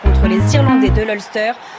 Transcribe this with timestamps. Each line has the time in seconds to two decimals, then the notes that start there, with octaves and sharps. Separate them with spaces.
0.06 C2
0.24 A3
0.40 G#2
0.54 A2
0.69 C4
0.88 B1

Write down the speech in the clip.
contre les Irlandais de l'Ulster.